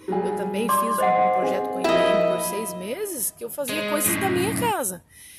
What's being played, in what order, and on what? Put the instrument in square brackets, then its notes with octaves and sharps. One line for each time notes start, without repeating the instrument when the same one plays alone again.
[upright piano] F#3 G3 G#4
[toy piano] D5 C6 D6
C5 D#5 F#5
[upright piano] C4 G#4
[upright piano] F3 F#3 A#3 [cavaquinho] E4 D#5
[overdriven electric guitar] G#3
F#2 A2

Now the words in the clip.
eu também fiz um, um projeto com a IBM por seis meses que eu fazia coisas da minha casa.